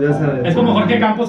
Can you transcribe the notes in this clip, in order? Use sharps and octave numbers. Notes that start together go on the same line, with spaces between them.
G#1 G5
G#2 F3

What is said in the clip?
ya sabes. Es como Jorge Campos